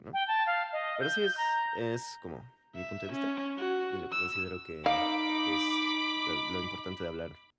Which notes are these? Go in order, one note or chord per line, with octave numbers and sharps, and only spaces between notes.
G5
A5
F5
D#5
G6
A#5
E5
C#4
F#4
E6
D#4 F5 B5 D6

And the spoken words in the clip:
¿no? Pero sí es, es como mi punto de vista y lo que considero que, que es lo importante de hablar